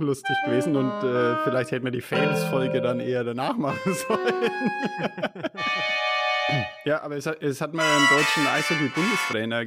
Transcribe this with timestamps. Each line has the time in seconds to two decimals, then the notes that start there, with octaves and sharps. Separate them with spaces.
0.25 G5
0.43 D4
0.73 G#3
1.15 D#4
2.13 E3 G#3 C5 D5
3.68 C5
4.09 C4 F#4
4.44 G#5
5.57 D5 D#5 F#5 G#5 D6
7.79 C#5 E5 F5 B5
8.16 C4 A4 A#4 D5 D#5 A5
8.53 C4 D4 A4 D5
8.93 B3 C#4 D4 F4 F#4 A4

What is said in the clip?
lustig gewesen und äh, vielleicht hätten wir die Fails-Folge dann eher danach machen sollen. Ja, aber es hat, es hat mal einen deutschen Eishockey-Bundestrainer